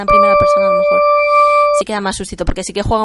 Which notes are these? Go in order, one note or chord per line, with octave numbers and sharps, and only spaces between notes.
D5 D6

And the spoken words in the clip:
en primera persona a lo mejor sí queda más sustito, porque sí que juega